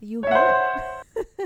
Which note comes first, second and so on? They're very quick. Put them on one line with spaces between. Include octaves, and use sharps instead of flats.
C#5 E5 F#5 C5